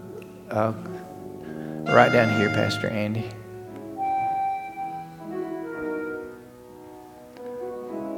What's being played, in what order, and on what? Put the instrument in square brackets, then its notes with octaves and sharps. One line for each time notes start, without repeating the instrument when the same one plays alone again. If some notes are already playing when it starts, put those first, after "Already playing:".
[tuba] F3
G1
D#2
[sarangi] F5
[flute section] G5
A#4